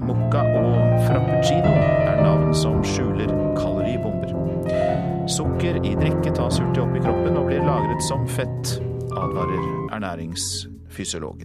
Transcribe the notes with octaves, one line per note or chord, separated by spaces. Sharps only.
A#1 A2 F3
E5
D#5
A#1 A#2 F3 D5
D#5
G5
F2 C#3 E3 F#5
D#5
F5
F#1 F#2 D#3 E5
D5
D#5
D5
D#2 D#3 G3 D5
G1 G2 D3 G3
G#1 G2 D3 F#3 D#5
D#5
E5
F2 C3 F3 E5
F2 C3 D#3 G3
D#5
E5
F5
C#2 C#3 F3 F#5
F1 F2 C3
F1 F2 C3 D#3
C2 C3 F3
F2 C3 F3 G5
D#2 D#3 F#3 A5
A#5
B5
B1 B2 F#3
E2 B2 G3
D6
E2 C#3 E3 G3 C#6
C6
B5